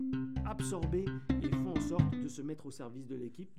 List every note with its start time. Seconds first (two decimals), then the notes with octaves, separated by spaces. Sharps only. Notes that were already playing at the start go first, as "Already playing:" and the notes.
Already playing: C4
0.13 C3
0.36 C2
0.60 C3
0.82 C2
1.06 C3
1.29 C2 C4
1.44 D4
1.52 C3 C4
1.76 A1 D4
1.99 G2 D3 C4
2.12 B3